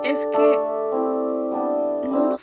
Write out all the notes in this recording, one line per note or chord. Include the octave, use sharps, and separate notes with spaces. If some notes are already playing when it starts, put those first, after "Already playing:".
Already playing: D4 G4 A4 D5
A3 D4 A4 E5
C4 E4 G4
G3 B3 D4 G4
G3 C4 E4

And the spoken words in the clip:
es que no nos